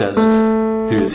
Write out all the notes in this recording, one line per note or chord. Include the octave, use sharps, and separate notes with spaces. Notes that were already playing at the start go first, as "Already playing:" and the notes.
A3